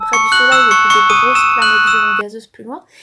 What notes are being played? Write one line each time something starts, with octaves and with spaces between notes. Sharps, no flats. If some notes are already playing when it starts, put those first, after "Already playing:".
Already playing: A5 E6
C#6 C#7
F#6 F#7
E6 E7
C#6 C#7
C#6 C#7
D#6 D#7
E6 E7
F#6 F#7
E6 E7